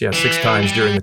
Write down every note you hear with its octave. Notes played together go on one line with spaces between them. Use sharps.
E3
G3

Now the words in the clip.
yeah, six times during the